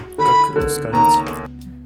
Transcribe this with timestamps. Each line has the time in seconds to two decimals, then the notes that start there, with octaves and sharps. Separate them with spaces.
0.18 D3 B5
0.56 D3
0.92 D#2 A#5